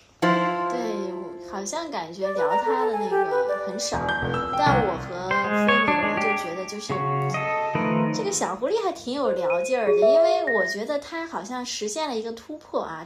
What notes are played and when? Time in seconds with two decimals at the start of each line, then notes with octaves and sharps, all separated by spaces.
0.22 F3 E4 F4 C5
2.22 D5
2.37 B4
2.50 A#5
2.66 A4
2.77 A4
2.93 G#5
3.10 G4
3.31 B4
3.48 D5
3.93 E1
4.09 G6
4.22 F1
4.34 E6
4.53 G5
4.66 C2
5.31 C5
5.44 G#3
5.69 C#5
5.88 D4
6.03 G#3
6.17 G4
6.89 C#3 F#3 C#6
7.34 A4 D#5
7.75 D#3 F3 A3 A#4 B4
9.25 C5
9.50 D#7
9.87 G#4
10.02 E5
10.47 A#6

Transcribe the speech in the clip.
对，我好像感觉聊他的那个很少，但我和飞米我们就觉得就是。这个小狐狸还挺有聊劲儿的，因为我觉得它好像实现了一个突破啊！